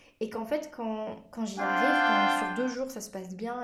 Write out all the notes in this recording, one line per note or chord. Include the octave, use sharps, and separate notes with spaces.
C4 D4 F4 F#5 G5 C6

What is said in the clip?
Et qu'en fait, quand, quand j'y arrive, quand sur deux jours ça se passe bien